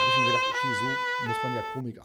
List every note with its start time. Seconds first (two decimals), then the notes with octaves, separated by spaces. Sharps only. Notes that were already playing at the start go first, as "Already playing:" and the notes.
Already playing: C5
0.53 B4
1.28 A4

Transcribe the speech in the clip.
habe ich mir gedacht, okay, so muss man ja Komik